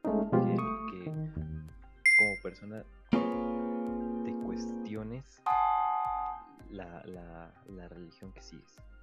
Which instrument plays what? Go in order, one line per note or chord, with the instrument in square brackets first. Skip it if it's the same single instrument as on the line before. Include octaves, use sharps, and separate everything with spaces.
[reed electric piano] G#3 A3 C#4 D#4
B2 F3 G3 G#3 F4 G4
A3 C#6 D#6
D#3
D#2
[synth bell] C7
[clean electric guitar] A#3 C4 F4 G#4 B4 C#5
[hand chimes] F#5 G#5 A5 C6 D#6